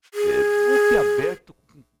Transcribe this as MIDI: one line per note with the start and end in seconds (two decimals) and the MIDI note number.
0.14 1.26 68